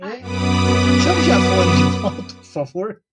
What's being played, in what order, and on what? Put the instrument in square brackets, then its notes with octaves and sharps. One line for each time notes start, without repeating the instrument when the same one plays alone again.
[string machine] F#2 B3 B5 D6 D#6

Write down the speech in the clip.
É... Chama o Giafone de volta, por favor.